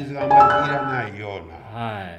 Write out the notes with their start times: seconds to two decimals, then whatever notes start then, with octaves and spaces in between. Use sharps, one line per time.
0.21 D5
0.31 G#5
0.40 E6
0.50 F#6